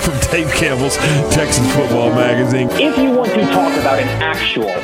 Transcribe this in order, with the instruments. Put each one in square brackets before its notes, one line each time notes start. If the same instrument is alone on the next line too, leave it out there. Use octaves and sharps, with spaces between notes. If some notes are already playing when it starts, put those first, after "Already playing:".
Already playing: [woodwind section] C#4
C3
F3
F#3
A3
G2
D3
[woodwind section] F#3 [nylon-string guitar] D4
[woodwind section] A3
[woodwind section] G2 [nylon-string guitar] D4
[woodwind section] D3
[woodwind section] G3 [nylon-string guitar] C4
[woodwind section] F#2 [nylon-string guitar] D4
[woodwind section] F#2 [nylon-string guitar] E4
[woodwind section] D#3 [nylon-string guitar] D#4
[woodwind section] G3 [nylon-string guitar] D4
[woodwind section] F#2
F#2
D#3
A#3
D4
D#3
F#3
[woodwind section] A#3 [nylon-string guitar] C#4
[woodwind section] D4
D#3
F#3
E3
G3